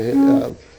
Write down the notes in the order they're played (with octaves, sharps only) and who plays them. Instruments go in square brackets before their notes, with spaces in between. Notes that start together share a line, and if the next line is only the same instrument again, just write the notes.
[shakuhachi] C#4